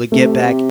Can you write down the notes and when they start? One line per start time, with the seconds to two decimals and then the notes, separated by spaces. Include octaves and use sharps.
0.12 C3 A3
0.35 C4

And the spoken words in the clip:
to get back